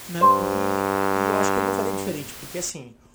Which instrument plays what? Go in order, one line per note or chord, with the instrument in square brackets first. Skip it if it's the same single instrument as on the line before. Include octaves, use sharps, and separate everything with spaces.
[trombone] G2 [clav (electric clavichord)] C5